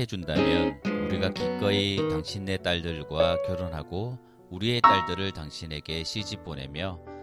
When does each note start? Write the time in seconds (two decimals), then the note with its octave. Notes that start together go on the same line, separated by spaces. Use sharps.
0.35 C4 C#4 D#4 G#4
0.85 G2 F3 G#3
1.36 F#3 B3
1.97 D#3
3.20 C#5
4.84 A#5 C#6 E6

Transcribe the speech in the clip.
해준다면 우리가 기꺼이 당신네 딸들과 결혼하고 우리의 딸들을 당신에게 시집 보내며